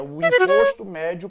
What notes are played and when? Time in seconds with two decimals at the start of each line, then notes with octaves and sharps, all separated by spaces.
0.22 E5
0.31 B4
0.39 F#4
0.48 C#5